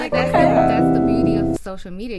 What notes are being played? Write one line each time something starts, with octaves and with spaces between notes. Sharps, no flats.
E2 C5 D5
C3 E3 D#5 F5
E2 E5 F#5
C3 E3
E2
C3 E3